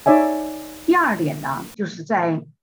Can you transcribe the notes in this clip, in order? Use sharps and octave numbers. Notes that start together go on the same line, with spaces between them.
D#4 C#5 D5 E5 G#5